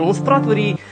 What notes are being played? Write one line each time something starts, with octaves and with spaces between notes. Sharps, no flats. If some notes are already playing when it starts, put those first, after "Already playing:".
Already playing: D3 F3
D4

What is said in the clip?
Ons praat oor die